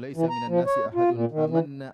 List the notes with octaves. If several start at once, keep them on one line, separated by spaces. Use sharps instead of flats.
E3
A#5
F3
C#5
F4
A#2
D#3
E3